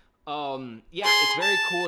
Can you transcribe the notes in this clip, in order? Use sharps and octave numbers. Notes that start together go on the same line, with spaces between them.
G#4 C6
A5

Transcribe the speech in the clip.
Um, yeah, it's very cool.